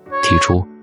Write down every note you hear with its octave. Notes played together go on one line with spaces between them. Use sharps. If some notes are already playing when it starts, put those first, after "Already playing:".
C#5